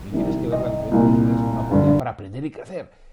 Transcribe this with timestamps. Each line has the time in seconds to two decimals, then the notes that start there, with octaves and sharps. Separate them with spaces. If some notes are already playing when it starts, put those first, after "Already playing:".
0.11 C2 C3 D#3
0.52 D#5
0.91 C2 A#2
1.71 G2 D3